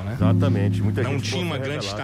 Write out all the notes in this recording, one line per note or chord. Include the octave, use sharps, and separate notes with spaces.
G#2 F3 C4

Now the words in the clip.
né? Exatamente. Muita Não tinha uma grande revelada.